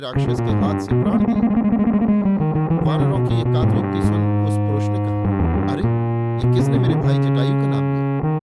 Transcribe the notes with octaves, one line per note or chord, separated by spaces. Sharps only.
C#3
B2
A#2
G#2
G2
B2
G#3
A#3
G#3
A#3
G#3
A#3
G#3
A#3
G#3
A#3
G#3
A#3
G#3
A#3
G#3
G3
D#3
D#3
E3
E3
D#3
C#3
B2
A#2
B2
G#2
G2
G#2
G2
E2
G2
A#2
B2
C#3
B2
D#3
C#3
D#3